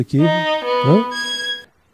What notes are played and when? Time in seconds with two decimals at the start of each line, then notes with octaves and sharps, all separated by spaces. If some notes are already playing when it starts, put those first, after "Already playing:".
0.21 D#4
0.65 B3
1.14 G#6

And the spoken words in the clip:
aqui. Né?